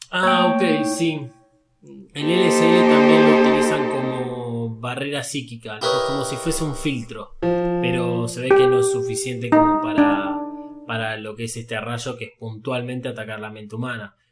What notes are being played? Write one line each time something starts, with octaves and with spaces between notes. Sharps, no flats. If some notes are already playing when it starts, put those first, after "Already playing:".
A3 A#3 C#5 G5
D#4 E4
A#3 D#4 G4 A4 C5
E4 G4 A#4 B4 C#5 D#5
F3
G4
D#4
D4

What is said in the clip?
Ah, ok, sí. El LSL también lo utilizan como barrera psíquica, o como si fuese un filtro, pero se ve que no es suficiente como para, para lo que es este rayo que es puntualmente atacar la mente humana.